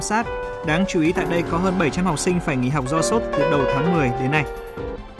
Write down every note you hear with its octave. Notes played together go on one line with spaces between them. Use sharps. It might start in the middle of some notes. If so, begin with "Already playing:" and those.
Already playing: G2 D3 F#3 G4
B4
C#5
D2 C#3 F#3
C#5
A#2 G3 D5
C#5
B4
C#5
B4
A#4
G4
A#4
C#3 E3 G3 A#4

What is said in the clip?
sát, Đáng chú ý tại đây có hơn 700 học sinh phải nghỉ học do sốt từ đầu tháng 10 đến nay.